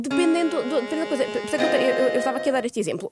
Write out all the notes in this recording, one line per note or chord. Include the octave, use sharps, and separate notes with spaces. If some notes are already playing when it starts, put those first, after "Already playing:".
G#3 C#4
B3 C4 F4 D#5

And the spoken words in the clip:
dependendo, do, dependendo da coisa. Eu, eu, eu, estava aqui a dar este exemplo.